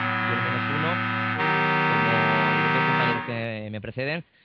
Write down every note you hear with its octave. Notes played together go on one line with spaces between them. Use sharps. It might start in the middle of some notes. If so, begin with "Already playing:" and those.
Already playing: A2 F#3 B3
D#3 F#3 B3 D#4 G4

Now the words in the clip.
Y el menos uno como los dos compañeros que me preceden,